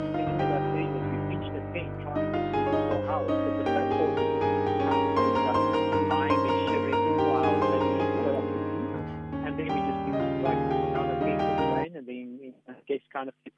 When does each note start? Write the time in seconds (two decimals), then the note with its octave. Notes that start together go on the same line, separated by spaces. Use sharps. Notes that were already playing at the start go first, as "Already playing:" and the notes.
Already playing: G1 D#4 D#5
0.14 F4 F5
0.27 G1
0.39 G4 G5
0.64 G3
1.02 G2
1.39 G1
1.78 G1
2.15 G3 D#4 D#5
2.34 F4 F5
2.53 G2 G#4 G#5
2.66 C#5
2.72 D#4 D#5
2.91 G2 C5
3.10 C#5
3.28 C#4 D#4 D#5
3.66 A#3 G4 G5
3.91 G#4 G#5
4.04 D#3
4.17 A#4 A#5
4.41 G2 G#4 G#5
4.66 G4 G5
4.80 C#4 G#5
4.91 A#4 A#5
5.16 A#3 C5 C6
5.35 A#4 A#5
5.54 D#3 C5 C6
5.73 A#4 A#5
5.92 G2 A#4 A#5
6.11 A#4 A#5
6.30 C#4 C5 C6
6.48 A#4 A#5
6.67 A#3 A#4 A#5
6.92 A#4 A#5
7.06 D#3
7.18 G4 G5
7.43 G2 G#4 G#5
7.62 C5 C6
7.80 C#4 A#4 A#5
8.00 G#4 G#5
8.19 A#3
8.56 D#3
8.94 D#2
9.33 C#4
9.69 G3 G4 G5
10.07 C#3
10.13 D#5
10.19 F4 F5
10.45 D#2 G#4 G#5
10.71 G4 G5
10.83 C#4
10.95 F4 F5
11.21 G3 D#4 D#5
11.39 G4 G5
11.58 C#3 A#4 A#5